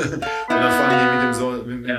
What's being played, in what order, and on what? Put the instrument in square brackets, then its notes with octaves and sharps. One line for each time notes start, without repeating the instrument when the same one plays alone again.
[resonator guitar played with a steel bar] A4 F5
[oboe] B3 [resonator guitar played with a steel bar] D#4 E4
[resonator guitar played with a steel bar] F#4 F5